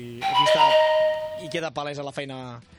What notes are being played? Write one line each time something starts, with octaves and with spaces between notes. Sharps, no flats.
G5
B5
D#5
A#5
D#5